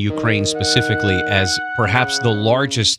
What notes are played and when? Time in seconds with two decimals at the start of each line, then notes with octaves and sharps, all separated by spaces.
0.10 D#3
0.56 F#5
1.85 C#3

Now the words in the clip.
Ukraine specifically, as perhaps the largest